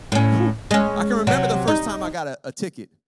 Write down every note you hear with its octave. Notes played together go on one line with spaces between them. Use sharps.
A2 C#4
G#3 C#4
C3 F#3
D#4